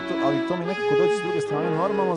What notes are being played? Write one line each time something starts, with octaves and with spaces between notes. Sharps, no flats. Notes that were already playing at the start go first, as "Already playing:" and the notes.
Already playing: F#3 C#4 E4
G#4
D#3 G#3 C#4 G#4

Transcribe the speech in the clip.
to, ali to mi nekako dođe s druge strane normalno,